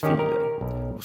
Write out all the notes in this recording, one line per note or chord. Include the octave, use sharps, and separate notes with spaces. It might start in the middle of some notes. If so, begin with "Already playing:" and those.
D#3 C#4 G4
A#4
B1